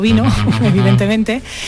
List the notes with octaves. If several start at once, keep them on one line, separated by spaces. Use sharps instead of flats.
G#2
A2
G#2
A2
C#3
B2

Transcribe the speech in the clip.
vino, evidentemente,